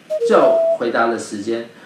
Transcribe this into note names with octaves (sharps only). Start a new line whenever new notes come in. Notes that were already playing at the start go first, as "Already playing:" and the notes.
D#5
A#4
B4
E5